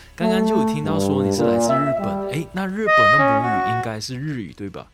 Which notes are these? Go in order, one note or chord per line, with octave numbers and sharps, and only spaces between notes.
A3
G2
A#2
E5
G3
D#5
C#4
F#4